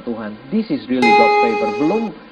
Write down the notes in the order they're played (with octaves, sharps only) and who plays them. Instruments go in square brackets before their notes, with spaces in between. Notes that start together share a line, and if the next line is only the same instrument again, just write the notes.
[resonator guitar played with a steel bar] G#4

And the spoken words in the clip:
Tuhan. This is really God's favor. Belum